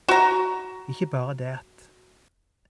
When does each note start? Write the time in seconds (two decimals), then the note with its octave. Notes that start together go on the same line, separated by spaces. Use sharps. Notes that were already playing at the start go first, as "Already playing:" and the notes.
0.08 F#4 A#5